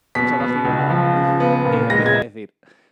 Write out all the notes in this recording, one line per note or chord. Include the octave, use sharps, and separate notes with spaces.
B2 B6
B2
C#2
F3
C#3
B3
A#2
G#3 A#6
G#6